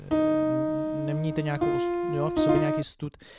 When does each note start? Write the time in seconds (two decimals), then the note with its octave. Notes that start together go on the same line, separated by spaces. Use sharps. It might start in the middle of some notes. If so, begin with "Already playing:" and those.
0.11 D#4
1.61 F4
2.37 D#4
2.49 F4
2.55 D#4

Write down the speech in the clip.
nemějte nějakou, jo, v sobě nějaký stud.